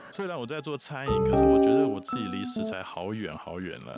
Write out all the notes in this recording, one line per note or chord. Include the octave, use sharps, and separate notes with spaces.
C2 A4 D#6
C#4 G4 D#5 G5
B3 E6
A3